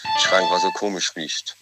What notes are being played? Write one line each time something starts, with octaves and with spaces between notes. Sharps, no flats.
A5
D5
E5
A5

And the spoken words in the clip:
Schrank, was so komisch riecht.